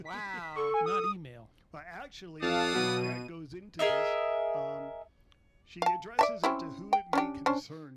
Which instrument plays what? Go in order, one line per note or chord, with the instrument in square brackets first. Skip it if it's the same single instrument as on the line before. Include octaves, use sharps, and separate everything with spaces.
[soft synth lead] B6
[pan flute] A4 [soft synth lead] C#6
[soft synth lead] G#5
D#6
[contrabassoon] F2 [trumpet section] D5 F#5 D#6 [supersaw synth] F5 A5
[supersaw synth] B2 D#7 [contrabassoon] F#3
[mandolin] G#4 A#4 D#5 E5
[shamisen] F5 A5
D5 E5 A5
C4 C#4 E4
G5
C#4 D4 G4
C#4 D4 C5